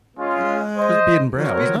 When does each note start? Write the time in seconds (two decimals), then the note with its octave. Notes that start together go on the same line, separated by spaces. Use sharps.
0.18 G#3 C#4 F4
0.77 C5 D#5
1.39 C4 F#4 A#4 C#5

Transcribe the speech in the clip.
Uh, was Beard and Brow, it was Beard and it?